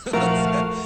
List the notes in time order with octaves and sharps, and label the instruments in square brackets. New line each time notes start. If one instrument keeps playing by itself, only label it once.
[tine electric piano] A#1 F3 [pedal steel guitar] A3 F#4 [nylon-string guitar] A#4 [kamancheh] F5 F#5